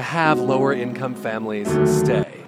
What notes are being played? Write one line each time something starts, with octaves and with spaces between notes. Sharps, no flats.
B2 G#3 C4 D#4 F#4
D#2 D3 F#3 A3